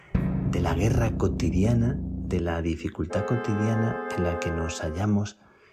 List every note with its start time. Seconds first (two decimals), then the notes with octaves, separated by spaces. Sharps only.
0.14 F#1 C2 D#3 F#3
3.10 G#3 B3 A4 C5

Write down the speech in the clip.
de la guerra cotidiana, de la dificultad cotidiana en la que nos hallamos